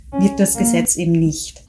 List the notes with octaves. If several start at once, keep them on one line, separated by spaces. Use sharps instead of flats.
C#4
A#3